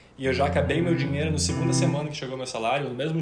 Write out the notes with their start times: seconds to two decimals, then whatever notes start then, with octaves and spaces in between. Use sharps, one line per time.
0.25 F2
0.66 C3 E3
1.08 F2
1.49 C3 E3